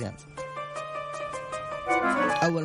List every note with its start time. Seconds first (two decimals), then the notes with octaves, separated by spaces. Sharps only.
1.87 E4 F4 B4 C5 F#5
2.02 G#3 C4 E4 F4
2.16 F3 G3 B3 D#4 B4 C#5
2.31 G#5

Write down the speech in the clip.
يلا. أول